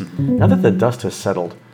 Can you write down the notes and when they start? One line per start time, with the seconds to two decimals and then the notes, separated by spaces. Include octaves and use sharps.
0.19 C#3
0.28 B3
0.38 G#2
0.48 F#3